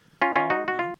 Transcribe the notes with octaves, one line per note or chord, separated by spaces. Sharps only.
C#4 F4
C#4 F4
D#4 F#4
F#4
F4